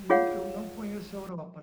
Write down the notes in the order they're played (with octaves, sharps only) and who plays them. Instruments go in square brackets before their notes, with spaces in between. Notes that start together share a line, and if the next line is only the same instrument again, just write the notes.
[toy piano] F4 G#4 C#5 F5 F#5